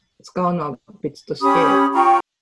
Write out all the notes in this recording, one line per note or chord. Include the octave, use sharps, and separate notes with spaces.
C#4 G4 B5 D#6
F4 G5 A#5 C#6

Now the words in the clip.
使うのは別として、